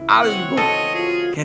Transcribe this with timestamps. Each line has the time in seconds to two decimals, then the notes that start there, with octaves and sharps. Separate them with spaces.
0.21 C4 C#5 F#5
0.57 A4 D#5
0.95 F4 G#4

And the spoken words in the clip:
algo que